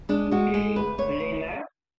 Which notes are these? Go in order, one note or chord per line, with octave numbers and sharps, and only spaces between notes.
G#3 D4
G#3 F#4
G#3
D2 B4
D2 C#5
D2